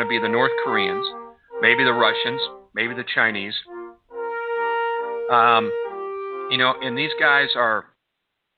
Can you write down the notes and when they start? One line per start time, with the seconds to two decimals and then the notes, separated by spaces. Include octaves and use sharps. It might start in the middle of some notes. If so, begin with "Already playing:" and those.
Already playing: A#4
0.20 G3 D4 F4
0.63 A#3 D4 F4 G4
1.07 A#3 G4
1.50 C4 G4 A#4
1.94 G3 A#3 D4 F4
2.38 G3 C4 G4
2.80 G3 A#3 D4 G4
3.24 G3 C4 F4
3.67 A#3 F4
4.10 C4 F4 A#4
4.54 G3 D4 G4
4.97 A#3 D4 G4 A#4
5.41 G3 A#3 F4
5.84 G3 A#3 F4 G4
6.28 C4 F4
6.70 C4 G4 A#4
7.14 C4 G4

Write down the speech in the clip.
to be the North Koreans, maybe the Russians, maybe the Chinese. Um, you know, and these guys are